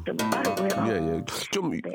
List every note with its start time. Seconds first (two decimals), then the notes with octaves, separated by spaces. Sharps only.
0.19 A2
0.32 G2
0.45 G2
0.57 G2
0.70 G2